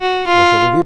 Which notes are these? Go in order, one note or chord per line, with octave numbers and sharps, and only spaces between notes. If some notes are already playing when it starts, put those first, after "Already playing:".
Already playing: F#4
F4